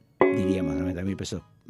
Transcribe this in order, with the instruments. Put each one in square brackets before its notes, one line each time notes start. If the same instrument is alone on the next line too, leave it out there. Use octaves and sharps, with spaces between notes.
[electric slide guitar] C#4 [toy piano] F#4